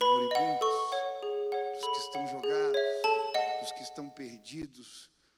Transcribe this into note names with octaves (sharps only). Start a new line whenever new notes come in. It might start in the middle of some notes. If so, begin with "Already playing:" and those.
B4 B5
D#5 F#5
A4 C#6
C#5 F#5
G#4
C#5 F#5
A4 B5
C#5 F#5
G#4
C#5 E5
A4 A5
D#5 F#5